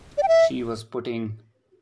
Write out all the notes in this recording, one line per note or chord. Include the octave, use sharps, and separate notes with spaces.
D5
G5
E5